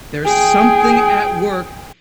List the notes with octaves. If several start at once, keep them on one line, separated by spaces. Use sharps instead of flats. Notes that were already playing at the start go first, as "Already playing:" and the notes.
G#4 G5